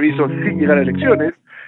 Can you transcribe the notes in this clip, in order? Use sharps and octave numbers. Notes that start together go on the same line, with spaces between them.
C#3
E3
F#2
F#2
C#3
D#4